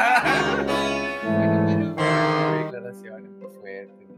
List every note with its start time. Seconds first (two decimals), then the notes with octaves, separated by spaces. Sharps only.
0.23 C#2 D#3 A#3 F#4
0.67 B3 C#4 E4
1.24 G#2 E3 A3
1.98 E2 D3 D#3 C4 C6